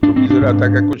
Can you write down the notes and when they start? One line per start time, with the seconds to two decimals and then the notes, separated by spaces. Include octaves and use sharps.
0.03 G#2 D4
0.16 C4
0.30 D4
0.41 G#2